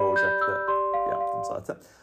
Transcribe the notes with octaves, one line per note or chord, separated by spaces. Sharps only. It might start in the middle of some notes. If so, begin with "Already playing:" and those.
Already playing: G4 D5 B5
G6
E6
G4 D5 C6
F5
F5